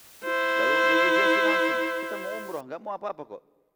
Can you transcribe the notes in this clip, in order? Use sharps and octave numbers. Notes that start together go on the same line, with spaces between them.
E4 C5